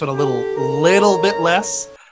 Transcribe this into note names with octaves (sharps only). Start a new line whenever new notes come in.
D3 G4
B1 A#4 A#5
C#5 F5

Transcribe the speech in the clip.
one a little, little bit less.